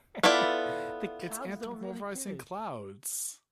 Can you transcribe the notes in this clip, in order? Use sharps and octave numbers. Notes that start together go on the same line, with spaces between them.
B3 E4 F4 A4 D5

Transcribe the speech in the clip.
The It's clouds really anthropomorphizing clouds.